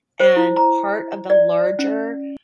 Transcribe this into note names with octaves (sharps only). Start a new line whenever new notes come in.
C5
E4
A#5
D5
C#4